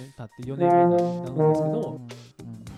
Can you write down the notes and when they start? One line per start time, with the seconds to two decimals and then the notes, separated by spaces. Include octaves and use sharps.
0.59 F3
1.37 D#3